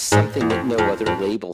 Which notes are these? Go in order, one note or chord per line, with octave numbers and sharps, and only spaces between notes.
G#2
E2
F2
F2
F2